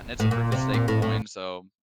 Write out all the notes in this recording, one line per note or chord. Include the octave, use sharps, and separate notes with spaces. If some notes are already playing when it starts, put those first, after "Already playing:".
A2
A#2
C3
A#2
A2
A2